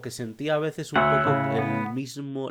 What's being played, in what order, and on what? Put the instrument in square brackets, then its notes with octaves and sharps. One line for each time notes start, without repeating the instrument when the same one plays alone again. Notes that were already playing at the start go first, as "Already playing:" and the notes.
[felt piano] D2 [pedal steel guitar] C#5 E5 F#5
[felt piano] A2 C#3
[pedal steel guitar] B3